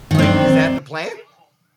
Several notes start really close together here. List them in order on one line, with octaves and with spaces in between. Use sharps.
D#3 D#4 C4 D4